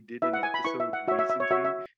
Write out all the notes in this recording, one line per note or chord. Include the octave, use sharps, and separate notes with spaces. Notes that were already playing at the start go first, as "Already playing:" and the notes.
E4 B4 E5
F#5
G#5
B5
E4 B4 C#6
E5
F#5
F#4 C#5 E5
E5
E5
C#5
F#4 C#5 E5
E5